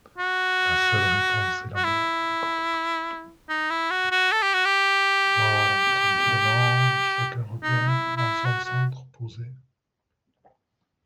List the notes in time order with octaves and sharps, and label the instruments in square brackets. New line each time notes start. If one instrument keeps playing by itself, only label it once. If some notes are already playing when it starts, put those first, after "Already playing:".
[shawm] F#4
F#4
E4
D#4
E4
F#4
F#4
A4
G4
F#4
G4
D#4
E4
E4
F#4
F#4